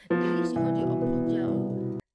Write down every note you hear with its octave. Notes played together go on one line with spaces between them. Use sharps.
F3 B3
E4
C2 E3
B2
B3
E4
C2
B2